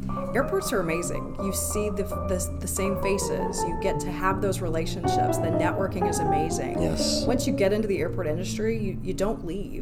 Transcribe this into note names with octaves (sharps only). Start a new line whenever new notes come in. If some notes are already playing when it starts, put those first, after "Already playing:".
Already playing: C2
D6
C#5 C#6
D#3
D#5 D#6
D6
F#3 D#5 D#6
D#6
D5 D6
C3
C5 C6
E2 D5 D6
D6
F#3 D#5 D#6
E2 D5 D6
C#3
D6
D#2 C#5 C#6
B4 B5
F#3 A#4 A#5
A4 A5
D#2 A4 A5
D3
A#1
F3
A#1 F#4 F#5
E4 E5
G#2
D#4 D#5
E1
G#4 G#5
C3
G4 G5
E1 F4 F5
D#4 D#5
D2
D4 D5
D5
A#1 C#4 C#5
C#4 C#5
F3
A4
A#1 A#4
A2
F1
C#3
E3